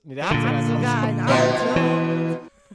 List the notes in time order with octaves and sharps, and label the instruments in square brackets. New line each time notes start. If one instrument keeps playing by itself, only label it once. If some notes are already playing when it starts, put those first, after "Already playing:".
[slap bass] A#2 D3
[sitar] B2 F3 D#4
[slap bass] E3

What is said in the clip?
Nee, der Er hat sogar hat ein sogar Auto. ein Auto.